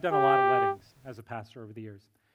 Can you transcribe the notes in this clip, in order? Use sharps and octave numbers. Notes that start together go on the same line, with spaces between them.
G4